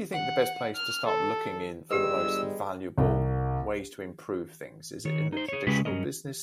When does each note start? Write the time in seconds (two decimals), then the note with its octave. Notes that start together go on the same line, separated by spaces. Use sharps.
0.13 F#5
0.75 F6
1.07 A4
1.91 G1 G3 G#3 G4 A4 B4 E6
2.98 C2
5.05 D#3 C#5
5.32 D#4 C5
5.48 G#4 C#5
5.67 C#3 G#3 C#4 G4 G#4 B4
5.85 G2 F#3 G3 C#4 A#4 D#5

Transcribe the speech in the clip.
you think the best place to start looking in for the most valuable ways to improve things? Is it in the traditional business